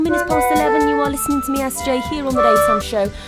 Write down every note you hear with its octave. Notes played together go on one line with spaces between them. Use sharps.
F4 D5 F#6
B4 F#5
A4
E6
F5 B5
D5 C#6 D6 E6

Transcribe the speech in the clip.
minutes past 11. You are listening to me, SJ, here on the Daytime Show,